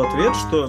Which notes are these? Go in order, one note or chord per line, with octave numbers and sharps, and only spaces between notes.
G3 G#5 C6
D#6
G#2 A#5 C#6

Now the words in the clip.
ответ, что